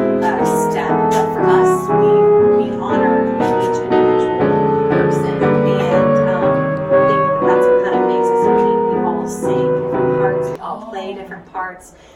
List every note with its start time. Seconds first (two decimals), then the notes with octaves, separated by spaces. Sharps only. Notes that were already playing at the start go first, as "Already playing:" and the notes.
Already playing: B2 G#3 C4 E4
0.38 E3 G#3 B3 D#4 A#4
0.89 E3 G#3 B3 D#4 A4
1.39 C3 E3 G3 F#4
1.89 C3 E3 G3 G#4
2.39 A#2 G3 C4
2.89 A#2 G3 C4 A4
3.40 B2 F#3 B3 D#4 A#4
3.90 B2 F#3 B3 D#4 A4
4.40 D3 F3 G#3 C#4 A4
4.90 D3 F3 G#3 C#4
5.41 D3 G3 A#3 B4
5.91 D3 G3 A#3 C#5
6.41 C3 D#3 G3 C#5
6.91 C3 D#3 G3 C#5
7.42 F#3 B3 D4 F4 B4
7.92 F#3 B3 D4 F4 A#4
8.42 F3 G#3 B3
8.92 F3 G#3 B3
9.42 C3 D#3 F#3 B4
9.93 C3 D#3 F#3 B4